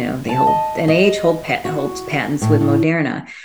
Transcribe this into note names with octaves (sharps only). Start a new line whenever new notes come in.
A5
D#5
D#5
F#4
A2
A2